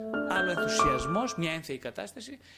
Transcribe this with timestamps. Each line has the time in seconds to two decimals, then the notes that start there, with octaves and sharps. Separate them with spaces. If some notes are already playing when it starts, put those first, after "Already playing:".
Already playing: A3
0.13 D4 F6
0.36 G6
0.57 A3 F6
0.79 D6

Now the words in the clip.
άλλο ενθουσιασμός, μια ένθεη κατάσταση